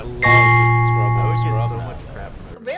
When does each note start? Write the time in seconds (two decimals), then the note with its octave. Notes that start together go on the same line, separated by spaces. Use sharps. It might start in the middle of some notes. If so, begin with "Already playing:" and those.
0.22 A#2 G#5 C#6 A#6 C7